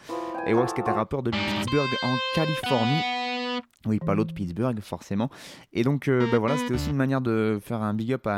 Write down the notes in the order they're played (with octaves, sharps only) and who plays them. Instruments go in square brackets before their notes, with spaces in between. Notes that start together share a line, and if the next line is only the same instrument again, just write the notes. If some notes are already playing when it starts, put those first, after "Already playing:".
[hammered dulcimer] E3 F3
G5 G#5
F3 F#4 A4
F4 F#4 G#4
[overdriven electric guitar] G#2 G3
C5
B3 F#5
[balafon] E3
[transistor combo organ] A#3
B3
D2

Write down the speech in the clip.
AWAX qui était rappeur de Pittsburgh en Californie. Oui, pas l'autre Pittsburgh, forcément. Et donc, euh, ben voilà, c'était aussi une manière de faire un big up à